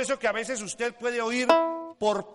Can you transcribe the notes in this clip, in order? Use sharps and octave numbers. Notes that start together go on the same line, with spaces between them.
E4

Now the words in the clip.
eso que a veces usted puede oír, por